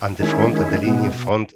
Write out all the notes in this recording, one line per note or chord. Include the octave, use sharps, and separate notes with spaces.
D#3 G#3 C#4 E4
D#3 G#3 C#4 E4
B2 G#3 B3
B2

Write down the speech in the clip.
an der Front, an der Linienfront